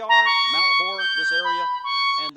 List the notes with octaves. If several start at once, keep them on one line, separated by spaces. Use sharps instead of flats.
A#5
C#6
G6
B5
C#6